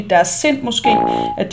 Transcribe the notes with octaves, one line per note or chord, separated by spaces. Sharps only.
A#1 G#5